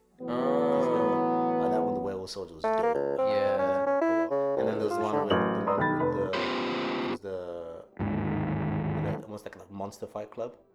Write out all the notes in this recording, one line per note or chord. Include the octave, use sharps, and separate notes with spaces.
A2 E3 F#3 B3
A3
A#3
C#2
C4
C#4
C#4
E4
C#3
C2
C#2
F4
D3
A1 F#3 A#4 F#7
B4 D5 A#5 C6 D#6 E6
B1 D#3 G5 B5 A6
F1 B4 B5
B3 C#4 F4 G4 B4 C5
G1 D#2 G#2 D#3